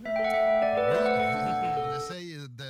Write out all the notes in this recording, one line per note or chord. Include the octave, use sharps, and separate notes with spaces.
A3 E5
A4 G5
F#5
A3 E5
A3
A3 D5
A4 B4
A3 C5
A3 F#5
A4 F#5
D4
A4
A4
A4
A4